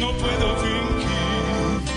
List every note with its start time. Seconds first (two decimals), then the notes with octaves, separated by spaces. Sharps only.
0.20 G2 E3 A3 C4 D6